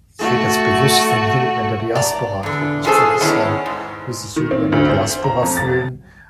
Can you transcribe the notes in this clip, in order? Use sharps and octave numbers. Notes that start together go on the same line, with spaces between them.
A3 F#4
D5 A#5
E2 D3
C#4 F4 G#4 A4 C5
D#3 B3 C#4 D4 E4
G#2
D#3
C4
D2
C5
A#5
F2
A6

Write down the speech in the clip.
ich rede jetzt bewusst von Juden in der Diaspora, ich rede nicht von Israel, wie sich Juden in der Diaspora fühlen,